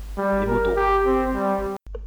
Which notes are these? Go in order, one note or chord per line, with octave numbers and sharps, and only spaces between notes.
G3
A#4
G4
C4
G3